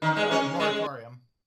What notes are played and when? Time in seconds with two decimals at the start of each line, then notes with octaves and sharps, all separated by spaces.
0.02 D#3
0.16 G#3
0.31 C#4
0.60 G#3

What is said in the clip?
uh, moratorium